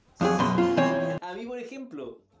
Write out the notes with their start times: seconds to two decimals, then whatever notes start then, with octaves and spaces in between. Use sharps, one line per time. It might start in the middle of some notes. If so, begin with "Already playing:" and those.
0.21 F2 F#3 G#4
0.39 F#2 B2 C6
0.58 F4
0.77 E3 C4 C#5